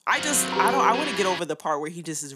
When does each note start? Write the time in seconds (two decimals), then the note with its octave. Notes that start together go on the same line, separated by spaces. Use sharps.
0.14 G2 D#3 F#3 C4
0.52 G4 B4 A#5
0.94 C#3 E3 G#6 B6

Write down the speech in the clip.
I just I don't I want to get over the part where he just is